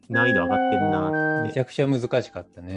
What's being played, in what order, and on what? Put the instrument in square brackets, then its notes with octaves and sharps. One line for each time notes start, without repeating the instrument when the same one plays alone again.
[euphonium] C4 [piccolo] G#6
[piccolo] F#5
[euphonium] D#3
[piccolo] G6